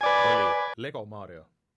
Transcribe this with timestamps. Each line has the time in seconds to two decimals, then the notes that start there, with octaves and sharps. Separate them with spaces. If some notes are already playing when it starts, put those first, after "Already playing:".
0.01 G#5
0.03 D5
0.06 B4